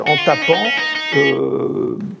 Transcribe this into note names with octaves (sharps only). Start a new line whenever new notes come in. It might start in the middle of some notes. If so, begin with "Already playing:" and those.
F#4
F4
D#4
C#4
D#4
C#4
D#4
D#4
C#4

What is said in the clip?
en tapant